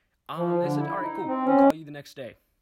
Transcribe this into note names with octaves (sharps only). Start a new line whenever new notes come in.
F3
D3
E4
D#4
C4
C#4